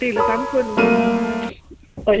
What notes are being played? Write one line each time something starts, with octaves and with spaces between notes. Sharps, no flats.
A#4 C#5 A5 B5 D#6
C2 F#3 A3 A#3 F6 D#7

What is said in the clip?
del af samfundet, og